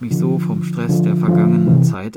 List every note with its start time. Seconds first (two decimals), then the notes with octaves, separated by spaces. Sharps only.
0.11 D3 F3
0.89 D3 F3
1.28 D3 F3
1.67 C3 E3